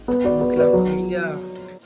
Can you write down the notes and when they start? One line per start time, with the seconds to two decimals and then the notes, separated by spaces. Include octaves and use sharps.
0.08 B3
0.24 F#4 B4 D5
0.41 B3
0.57 F#4 B4 D5
0.73 F#3